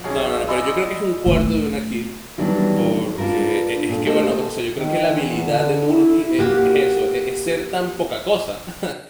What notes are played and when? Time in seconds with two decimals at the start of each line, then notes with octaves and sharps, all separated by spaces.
0.04 B1 B2 G#4 C#5
0.48 D5 D#5 G#5 B5 C6 E6
1.26 A3
2.38 D#3 E3 F#3 G3 B3 D4
3.17 D4 F4 G4 A#4 B4
3.89 A#2 A4
4.06 A3 A#3 G4 A4 C5 D#5
4.75 D#3
5.08 E2
5.44 D3
5.89 E4
6.39 A#3 F#4 G4